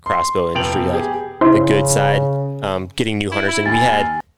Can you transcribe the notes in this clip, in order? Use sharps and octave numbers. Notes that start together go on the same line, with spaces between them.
C6
F1 B3 G5 D7 F7 F#7
G4 G#4
C#3 E4 C5 C6
E4
E4
D#2 G#5 A6